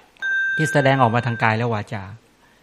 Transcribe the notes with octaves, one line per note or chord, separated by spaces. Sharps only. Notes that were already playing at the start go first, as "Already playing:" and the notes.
G6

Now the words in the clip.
ที่แสดงออกมาทางกายและวาจา